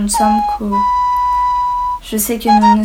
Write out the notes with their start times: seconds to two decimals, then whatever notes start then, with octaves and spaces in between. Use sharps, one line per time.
0.14 A#5
0.18 G#5
0.72 B5
2.47 G#5
2.62 A#5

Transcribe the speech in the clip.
ne sommes qu'au. Je sais que nous ne